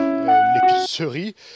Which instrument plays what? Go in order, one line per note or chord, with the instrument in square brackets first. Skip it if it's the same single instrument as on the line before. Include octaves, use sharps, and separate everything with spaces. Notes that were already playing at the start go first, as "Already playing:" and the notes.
Already playing: [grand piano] C#4 E4
[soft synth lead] F#5
[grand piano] F#4